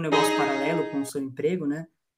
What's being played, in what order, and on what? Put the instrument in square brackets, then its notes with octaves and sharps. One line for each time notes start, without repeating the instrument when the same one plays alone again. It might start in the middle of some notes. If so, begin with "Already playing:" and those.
[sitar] D#4 G#4 D#5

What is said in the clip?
negócio paralelo com o seu emprego, né?